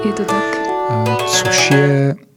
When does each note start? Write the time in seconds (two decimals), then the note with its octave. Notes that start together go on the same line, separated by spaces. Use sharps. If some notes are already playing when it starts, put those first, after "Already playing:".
Already playing: E4 F#4 A4 E5
0.28 D4 E4 A4 E5 A5
0.68 F#4 D5 F#5
1.06 B3 F#4 D5 F#5
1.19 A3
1.33 F#3
1.45 F#3 F#4 D5 F#5
1.58 E3
1.71 F#3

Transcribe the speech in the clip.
Je to tak. Uh, což je,